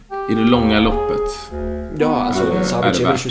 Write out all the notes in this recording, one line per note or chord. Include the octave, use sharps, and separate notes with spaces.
G4
D#2
G#4
D2
B3
F#4
F#3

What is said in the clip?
i det långa loppet. Ja, alltså Är Savic är väl värt det?